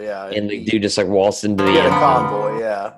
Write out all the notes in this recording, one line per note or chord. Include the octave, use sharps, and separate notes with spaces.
F3
A#3
F3
D3
B3